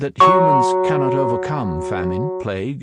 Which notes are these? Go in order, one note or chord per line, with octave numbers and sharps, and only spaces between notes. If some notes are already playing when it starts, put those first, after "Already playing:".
F#3 F#4 A#5 C#6